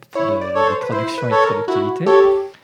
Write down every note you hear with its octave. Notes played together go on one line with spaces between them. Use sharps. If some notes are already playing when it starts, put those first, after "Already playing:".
E4 C#5
D5
A4 C#5
C5
B4
E4 C5
B4
A4 C#5
A#4
E4 F#4
G4 A4 C#5